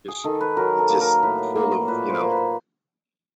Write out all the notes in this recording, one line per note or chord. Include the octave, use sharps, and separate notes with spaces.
G#4
D#3 A4
B4
F#3 A#4
A4
A#3
A#4
A2 B4
A#3
A#2 B4
C5
A#3
B4